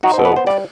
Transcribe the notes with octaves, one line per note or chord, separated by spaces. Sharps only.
D#4 F#4
C5
B2
B4
B3 C5
G3 D5